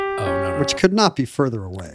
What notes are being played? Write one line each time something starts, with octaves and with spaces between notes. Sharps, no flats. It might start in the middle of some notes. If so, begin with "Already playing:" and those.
Already playing: G4
C#4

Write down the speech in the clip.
Oh no, no, which no. could not be further away.